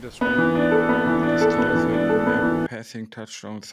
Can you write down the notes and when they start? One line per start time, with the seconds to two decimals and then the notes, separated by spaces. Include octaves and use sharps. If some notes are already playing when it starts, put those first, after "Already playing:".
0.21 B3
0.38 E3
0.55 D4
0.71 A4
0.89 B3
1.06 E3
1.23 D4
1.41 A4
1.58 B3
1.75 E3
1.93 D4
2.09 A4
2.27 B3
2.43 E3